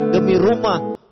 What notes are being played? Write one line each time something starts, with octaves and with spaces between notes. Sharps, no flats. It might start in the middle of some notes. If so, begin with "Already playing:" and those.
Already playing: D3 A3 B3
A2
A2
A2
G#3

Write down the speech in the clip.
demi rumah